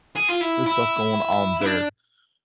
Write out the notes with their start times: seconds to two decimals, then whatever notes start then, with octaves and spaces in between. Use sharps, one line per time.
0.16 G#4
0.29 F4
0.41 E4
0.66 E4
1.62 E4
1.66 D4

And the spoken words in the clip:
Good stuff going on there.